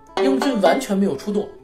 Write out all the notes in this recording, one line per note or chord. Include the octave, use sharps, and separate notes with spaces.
G3
D4
C4